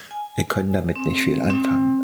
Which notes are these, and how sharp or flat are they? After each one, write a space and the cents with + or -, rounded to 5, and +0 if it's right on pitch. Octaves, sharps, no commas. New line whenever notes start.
G#5 +5
C4 +15
C4 +25